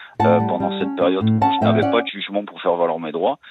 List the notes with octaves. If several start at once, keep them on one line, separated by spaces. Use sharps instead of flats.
A2 F#5 A5
G3
G3
C#4
C#4
A2
C#4 F#5 A5
A2 E5 G5
C#4 D5 F#5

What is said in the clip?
euh, pendant cette période où je n'avais pas de jugement pour faire valoir mes droits.